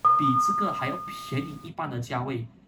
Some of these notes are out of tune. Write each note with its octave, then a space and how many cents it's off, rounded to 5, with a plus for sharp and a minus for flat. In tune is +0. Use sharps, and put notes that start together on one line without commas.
D#6 -30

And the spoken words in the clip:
比这个还要便宜一半的价位，